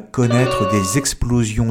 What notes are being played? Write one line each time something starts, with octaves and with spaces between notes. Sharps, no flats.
F#4
D5
F#4
C#5